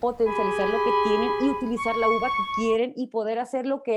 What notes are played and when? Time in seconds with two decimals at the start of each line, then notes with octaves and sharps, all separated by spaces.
0.24 G4 G#4 G#5 B5
1.77 C#6